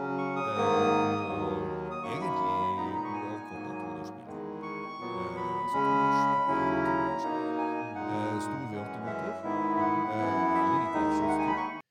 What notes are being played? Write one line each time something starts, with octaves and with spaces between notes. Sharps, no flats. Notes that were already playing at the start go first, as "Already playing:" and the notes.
Already playing: C#3 F#3 C#4
C#6
D#6
G#2 D#3 A#3
D#2 D#3 F#3
D#6
F#2 D#3 F#3 A#3 C#6
B5
A#2 G#3 B3 D#4 A#5
B5
A#5
C#6
G#5
G#2 F#3 A#3
E2 D#3 G#3
C#6
A#2 F#3 B3
B5
C#3 G#3 C#4
D#2 C#3 F#3 C#4 E4
A#5
B2 A#3 D#4
G#5
A#2 G#3 D#4 F#5
F#2 E3 G#3 C#4
E5
G#2 D#3 G#3 B3 E4
E5
F#5
F#2 E3 B3 E4
E5
D#2 D#3 G#3 D#4
F#5
G#5
B5
C#6